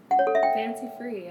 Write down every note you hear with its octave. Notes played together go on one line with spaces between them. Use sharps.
F#5
C#5
A4
E5
G5